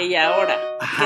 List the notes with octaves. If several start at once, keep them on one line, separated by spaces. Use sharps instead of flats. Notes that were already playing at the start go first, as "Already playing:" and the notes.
F#4 D#5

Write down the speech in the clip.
y ahora. Ajá.